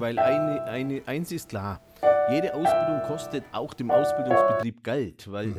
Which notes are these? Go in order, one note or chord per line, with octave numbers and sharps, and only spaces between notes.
E5 G5
D5 F#5
E5 G5
D5 F#5
C#5 E5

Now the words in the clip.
Weil eine, eine, eins ist klar, jede Ausbildung kostet auch dem Ausbildungsbetrieb Geld, weil mhm.